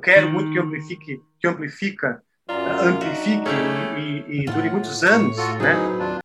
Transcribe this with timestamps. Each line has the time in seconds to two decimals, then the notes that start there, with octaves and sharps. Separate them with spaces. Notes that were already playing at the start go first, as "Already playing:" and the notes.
0.16 D#3
2.49 F#2 F4 D5 A#5
3.01 F#3 D4 D#4 F#4 E5
3.46 A3 C#4 E4 G4 G#4 C#5 C#7
4.47 A2 F4 F#5
5.07 C#5
5.38 F4 F#4 A4
5.60 F#3 C4 D#4 G#4 B4 D#5
5.99 D#2 D4 F4